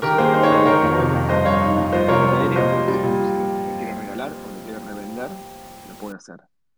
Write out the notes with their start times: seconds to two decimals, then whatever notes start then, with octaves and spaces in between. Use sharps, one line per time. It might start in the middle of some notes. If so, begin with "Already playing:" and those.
0.02 D#3 G4 A#4
0.18 A#3 G#4 C5
0.34 D#4 C5
0.43 C#5
0.50 D#4 G#4 C5
0.65 D#3 A#4 C#5
0.81 F2
0.97 C3
1.14 F2
1.29 G2 C5 D#5
1.45 G2 C#5 F5
1.61 D#4
1.77 G2
1.92 F3 C5 D#5
2.08 C3 A#4 C#5
2.25 F3
2.41 C3
2.56 A#2 C5 D#5
2.72 G3
2.88 G3
3.03 A#2